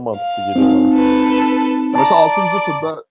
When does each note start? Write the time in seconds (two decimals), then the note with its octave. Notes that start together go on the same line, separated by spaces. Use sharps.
0.16 F5
0.56 C4 D#4
0.94 A4 B4
1.95 D5 A5 A#5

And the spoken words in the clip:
mantıklı geliyor bana. Ya mesela 6. turda